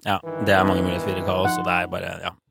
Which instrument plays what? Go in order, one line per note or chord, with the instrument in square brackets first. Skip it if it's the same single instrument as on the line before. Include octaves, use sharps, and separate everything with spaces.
[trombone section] G2 D#3 E3 [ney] B4
[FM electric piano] B3 D#4
[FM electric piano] F3 D#4 [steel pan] F#5 [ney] C6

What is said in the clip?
Ja, det er mange muligheter for videre kaos, og det er bare ja,